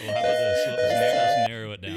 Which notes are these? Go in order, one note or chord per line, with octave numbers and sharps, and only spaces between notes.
D#5
F5
B4 D#5
B4 D#5
D5 F5
B4 D#5
D5 F5